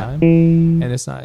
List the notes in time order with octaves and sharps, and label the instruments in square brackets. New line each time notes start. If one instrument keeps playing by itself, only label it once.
[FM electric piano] E3